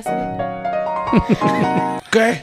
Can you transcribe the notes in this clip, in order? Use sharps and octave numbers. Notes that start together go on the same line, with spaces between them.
D#3 F#3 C#4 D#5 F#5
C#5 F5
F5
D#5
A#5
C6
A#5 C#6
C3 F#3 A#3 D#4 G#5 C6
F#5 A#5
A#5